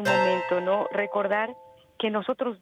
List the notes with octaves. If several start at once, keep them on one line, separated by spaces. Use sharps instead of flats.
C5 E5 A5 A#5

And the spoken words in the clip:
un momento, ¿no? Recordar que nosotros